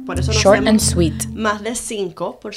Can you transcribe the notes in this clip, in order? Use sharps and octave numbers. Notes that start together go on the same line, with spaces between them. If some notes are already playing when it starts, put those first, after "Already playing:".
Already playing: C4
E2 C3
C4
C4
A#3
E2 C3 A3